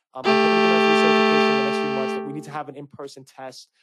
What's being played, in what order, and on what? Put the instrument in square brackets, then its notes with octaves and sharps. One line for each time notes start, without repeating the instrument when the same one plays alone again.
[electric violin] A3 G4